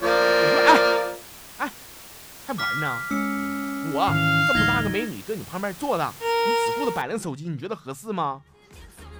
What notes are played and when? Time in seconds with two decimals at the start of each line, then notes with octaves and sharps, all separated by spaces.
0.03 F3 A#3 D5
2.58 D6 F6 B6
3.11 G#3 C#4 E6 C#7
4.07 G#2 D#3 E3 F5
4.55 A1 D2 G3 D#4 G#6 A#6 G7
6.21 A#4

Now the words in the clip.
我说，哎，哎，还玩呢？我这么大个美女搁你旁边坐着，你只顾着摆弄手机，你觉得合适吗？